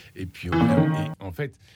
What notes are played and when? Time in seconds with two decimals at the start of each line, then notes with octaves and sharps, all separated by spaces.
0.52 E3
0.61 A#2
0.69 C#4
0.77 D#3